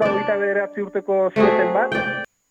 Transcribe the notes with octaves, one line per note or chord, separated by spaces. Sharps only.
D4 D5
A3 C4 F#4 G#4
D5 G5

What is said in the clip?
da goita bederatzi urteko sueten bat,